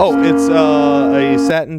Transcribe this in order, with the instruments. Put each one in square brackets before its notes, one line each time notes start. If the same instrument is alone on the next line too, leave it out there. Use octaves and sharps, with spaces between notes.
[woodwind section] A#3 C#4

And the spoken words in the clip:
Oh, it's uh, a satin